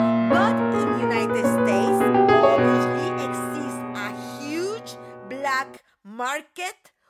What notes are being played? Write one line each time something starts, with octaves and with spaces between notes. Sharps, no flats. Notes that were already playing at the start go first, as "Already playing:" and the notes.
Already playing: A#2 E5
A#2 C#5
A#4
G#4
A#2 G#4
A#4
G#4
B4
A#2 C#5
B4
G4
G4
B2 G#4
G4
G#4
C#5
B2